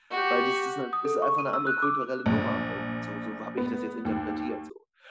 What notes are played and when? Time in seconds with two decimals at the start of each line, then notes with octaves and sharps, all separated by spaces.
0.10 F#4 G4
0.93 D#6
1.05 A4
1.22 C#6
1.38 D#7
1.53 E6
1.67 F#6
1.82 D6
2.26 A#1
3.57 B3
4.05 D#2